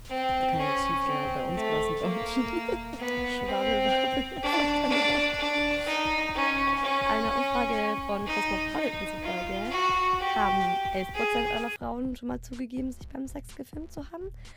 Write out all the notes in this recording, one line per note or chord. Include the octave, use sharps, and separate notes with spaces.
C4
C#4
C4
A3
A#3
B3
C4
D4
D4
D4
D#4
C#4
C#4
D#4
D#4
F4
F#4
G4
G#4